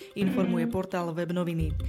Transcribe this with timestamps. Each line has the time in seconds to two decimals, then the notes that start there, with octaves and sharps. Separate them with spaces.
0.21 F#3
0.27 C#4
0.32 B3
0.38 F#3
0.43 A#3